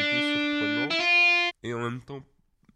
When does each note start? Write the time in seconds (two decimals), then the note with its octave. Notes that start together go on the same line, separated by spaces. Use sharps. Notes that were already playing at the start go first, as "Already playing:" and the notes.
Already playing: D4
0.90 E4
0.99 F4